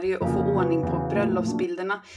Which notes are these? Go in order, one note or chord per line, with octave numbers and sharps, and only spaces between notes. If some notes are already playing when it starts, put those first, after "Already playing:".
F2 C#3 F#3 A#3
C#3 F#3 B3
E2 C#3 F#3
A2 F3 A#3
A#2 F#3 A#3 D4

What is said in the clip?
det ju att få ordning på bröllopsbilderna.